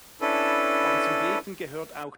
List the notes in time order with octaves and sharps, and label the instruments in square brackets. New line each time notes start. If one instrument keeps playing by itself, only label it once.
[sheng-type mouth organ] C#4 D4 E4 A4 B4